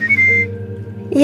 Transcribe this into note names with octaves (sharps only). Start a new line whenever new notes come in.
A#6
C#7
C7